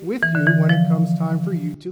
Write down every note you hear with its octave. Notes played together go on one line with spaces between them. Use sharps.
E3
D3
E3
F3